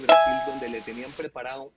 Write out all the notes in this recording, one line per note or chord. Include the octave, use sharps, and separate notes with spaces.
E5 G#5